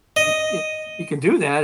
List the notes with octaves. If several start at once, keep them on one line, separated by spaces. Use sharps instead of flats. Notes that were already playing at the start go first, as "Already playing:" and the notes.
D#5